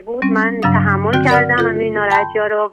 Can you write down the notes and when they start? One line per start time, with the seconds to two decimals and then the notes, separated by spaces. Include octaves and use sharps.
0.22 G3 C4 C#4
0.62 G2 C#3 F#3 D4 F5 D#6
1.13 D3 C4 F#4 G5 G6
1.30 A#4 D5 F#5 F6
1.58 F4 A4 G6
2.10 G5 A5 B5 C6 G6